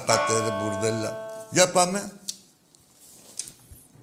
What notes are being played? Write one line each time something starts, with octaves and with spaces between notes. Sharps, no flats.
D3 A3 D4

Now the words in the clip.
πάτε, ρε μπουρδέλα. Για πάμε.